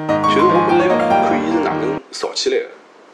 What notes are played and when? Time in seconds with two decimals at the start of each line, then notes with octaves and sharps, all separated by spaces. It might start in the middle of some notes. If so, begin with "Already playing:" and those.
Already playing: D#3
0.09 G#2 D#5
0.24 C#6
0.29 G#3
0.39 C6
0.49 F3
0.55 G#5
0.69 G#2 G5
0.80 C#5
0.90 A#3 D#5
1.00 F5
1.10 G3 G5
1.30 D#2
1.51 A#3
1.70 D#3